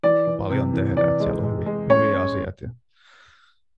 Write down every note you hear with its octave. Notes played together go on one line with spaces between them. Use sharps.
E3 D5
E3
C3
E3
E3 D5
G#3
G#3
G#3
C#4 C#5
C#4